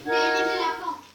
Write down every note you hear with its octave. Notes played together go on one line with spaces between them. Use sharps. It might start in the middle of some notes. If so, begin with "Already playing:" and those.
D#4 A#4 F#5 G#6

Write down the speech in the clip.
L'éléphant.